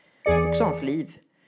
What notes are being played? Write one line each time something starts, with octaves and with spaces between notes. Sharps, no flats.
E2 G#4 D5 C#7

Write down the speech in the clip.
Också hans liv.